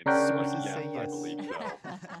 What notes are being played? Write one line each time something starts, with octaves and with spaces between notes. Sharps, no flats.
C#3 D4 A#4 C#5 F#5 G5